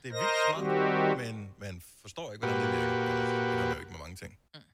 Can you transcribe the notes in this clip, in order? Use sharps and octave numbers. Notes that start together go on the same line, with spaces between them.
A#4 C5 D#5 A#6
D#3 G3 C4 F#4 G4
A#2 F#4 G4 B4